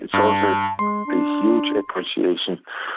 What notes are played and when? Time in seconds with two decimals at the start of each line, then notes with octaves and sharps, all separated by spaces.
0.13 G2 A5
0.79 G#3 C6
1.06 D4